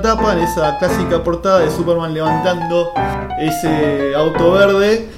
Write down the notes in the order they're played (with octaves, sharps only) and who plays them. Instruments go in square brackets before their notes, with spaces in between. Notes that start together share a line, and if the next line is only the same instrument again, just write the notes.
[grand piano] A#2 F3 A3 C4 A5
A5
G#5
F2 C3 F3 A3
F2 C3 E3 G3
A2 F#3 B3 A5
G#5
C#2 B2 G3 G5
F#5
F5
F#2 C#3 F#3 A#3 F5
D#5
C#5
C5
C2 C3 D#3 F#3 A3 B4